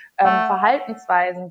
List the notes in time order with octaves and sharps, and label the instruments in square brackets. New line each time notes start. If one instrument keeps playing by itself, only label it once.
[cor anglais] A3 [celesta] F#5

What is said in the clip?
ähm, Verhaltensweisen.